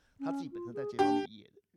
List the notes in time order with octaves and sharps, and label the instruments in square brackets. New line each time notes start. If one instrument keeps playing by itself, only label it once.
[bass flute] C#4
F4
G#4
[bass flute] D4 [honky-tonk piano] G4